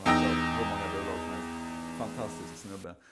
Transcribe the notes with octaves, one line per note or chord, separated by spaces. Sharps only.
E2 D#4 G5 E6 A#6